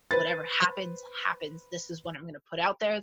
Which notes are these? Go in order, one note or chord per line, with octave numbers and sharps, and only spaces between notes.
B4 C5 A6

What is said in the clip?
Whatever happens, happens. This is what I'm going to put out there.